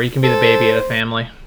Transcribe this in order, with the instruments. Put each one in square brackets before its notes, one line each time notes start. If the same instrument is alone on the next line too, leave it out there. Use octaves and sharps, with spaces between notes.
[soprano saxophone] A4 [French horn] C5